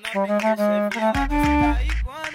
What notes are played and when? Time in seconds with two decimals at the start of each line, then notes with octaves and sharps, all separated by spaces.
0.13 G3
0.27 G#3
0.42 A3
0.57 G#3
0.93 A#3
0.99 A3
1.13 C#4
1.29 D4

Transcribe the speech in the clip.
na pica do chefe, ela quer sentar. E quando